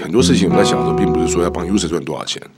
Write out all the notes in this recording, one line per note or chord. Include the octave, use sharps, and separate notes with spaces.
F2 C3
D2 A#2 E3 F#3 B3 F#4